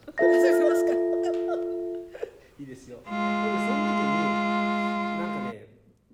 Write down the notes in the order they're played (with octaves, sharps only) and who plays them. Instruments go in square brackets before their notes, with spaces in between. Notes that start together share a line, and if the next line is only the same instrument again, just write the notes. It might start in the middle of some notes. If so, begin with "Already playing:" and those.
[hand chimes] F4 A4 E5 A#6
[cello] G#3 F4